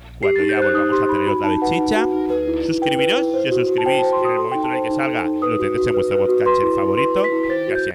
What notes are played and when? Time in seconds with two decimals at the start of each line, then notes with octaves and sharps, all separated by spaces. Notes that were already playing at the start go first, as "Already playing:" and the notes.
0.23 G4 C7
0.36 A6
0.39 D#4
0.49 G6
0.57 C5 F#6
0.74 D#4 D#6
0.92 G4 C6
1.09 D#4 B5
1.26 F#4 B5
1.44 D#4 A5
1.62 B4 F#5
1.78 D#4
1.96 F#4
2.14 D#4
2.30 B4
2.48 E4
2.65 E4
2.82 B4 G5
2.99 B4
3.17 E4
3.34 C5
3.51 F#4
3.68 F#4
3.78 A5
3.86 C5 G5
3.99 A5
4.03 C5
4.13 C6
4.20 F#4 D#6
4.38 A4 C6
4.52 G5
4.55 D#4
4.63 A5
4.73 C5
4.90 D#4
5.07 A4
5.24 D#4
5.42 B4 D#6
5.59 F#4
5.76 F#4
5.94 B4
6.12 B4
6.28 F#4
6.46 B4 C6
6.63 E4
6.81 E4
6.97 B4 C6
7.15 B4
7.24 B6
7.32 E4
7.43 B6
7.49 C5 A6
7.67 F#4
7.75 G6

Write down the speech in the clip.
cuando ya volvamos a tener otra vez chicha. Suscribiros, si os suscribís en el momento en el que salga, lo tendréis en vuestro podcatcher favorito, ya sea